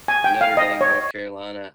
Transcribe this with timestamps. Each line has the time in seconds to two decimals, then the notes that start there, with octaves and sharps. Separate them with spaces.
0.08 G#5
0.24 G5
0.41 F5
0.57 D#5
0.81 C#5